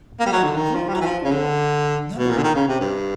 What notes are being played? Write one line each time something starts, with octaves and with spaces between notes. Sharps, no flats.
A#3
G3
F#3
D3
D#3
F3
G3
F#3
E3
F3
C#3
D3
B2
A#2
D3
D#3
C#3
C3
G2